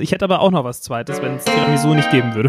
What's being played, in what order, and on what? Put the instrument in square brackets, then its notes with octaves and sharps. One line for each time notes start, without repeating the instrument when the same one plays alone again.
[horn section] D3 F#3
[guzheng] A#3 [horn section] C4
[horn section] C4 D#4 G5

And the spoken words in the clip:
Ich hätte aber auch noch was Zweites, wenn es Tiramisu nicht geben würde.